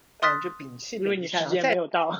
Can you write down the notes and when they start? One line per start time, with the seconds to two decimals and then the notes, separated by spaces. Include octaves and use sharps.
0.23 C6 D#6 F6 F#6 A6 B6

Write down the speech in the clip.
嗯，就屏气因为你，时间没有到。